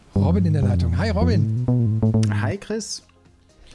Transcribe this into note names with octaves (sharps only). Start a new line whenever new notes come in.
G2
F2
G2
G#2
G2
F2
E2
F2
F#2
E2
F2
G#2
A2
B2
B2
A#2
G#2
A2
A2
A2
G#2